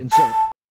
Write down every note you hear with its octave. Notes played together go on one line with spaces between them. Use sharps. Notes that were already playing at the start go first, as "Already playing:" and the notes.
A5